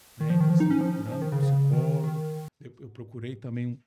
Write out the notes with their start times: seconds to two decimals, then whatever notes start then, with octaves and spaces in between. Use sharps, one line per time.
0.20 D#3
0.30 F3
0.40 D#3
0.50 F3
0.60 D#4
0.71 C#4
0.81 F3
1.12 F3
1.22 D#3
1.32 C#3
1.42 C#3
1.73 D#3
2.04 D#3